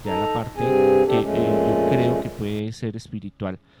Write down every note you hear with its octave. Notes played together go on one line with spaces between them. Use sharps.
D#4 A4 A#5
G2 C3 C4 G#4 G#5
B2 A3 C4 D4 G4 A4
F2 A#2 G#3 A3 C#4